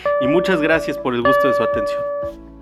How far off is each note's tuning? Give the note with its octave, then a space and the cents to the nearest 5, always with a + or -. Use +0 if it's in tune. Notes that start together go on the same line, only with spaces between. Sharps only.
D5 -20
D5 -35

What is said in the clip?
y muchas gracias por el gusto de su atención.